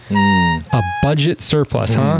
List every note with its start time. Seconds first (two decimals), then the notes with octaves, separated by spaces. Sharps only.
0.16 A#5
0.71 G#5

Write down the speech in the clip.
Mm. A budget surplus, huh?